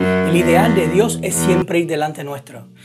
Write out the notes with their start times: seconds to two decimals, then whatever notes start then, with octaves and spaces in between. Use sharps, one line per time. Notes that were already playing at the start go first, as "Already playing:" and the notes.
Already playing: F#2
0.36 E2
1.31 E2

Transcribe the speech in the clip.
El ideal de Dios es siempre ir delante nuestro.